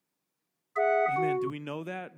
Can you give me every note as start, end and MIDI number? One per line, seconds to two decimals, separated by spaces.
0.76 1.05 68
0.76 1.05 76
0.76 1.32 78
1.17 1.47 66